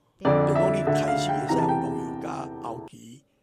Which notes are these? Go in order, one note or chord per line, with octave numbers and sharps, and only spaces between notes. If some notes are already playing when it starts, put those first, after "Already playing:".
F2 D3 D5
E5
D2 D3 E5
F5
G5
E2 C3 E3 A#5
A5
G5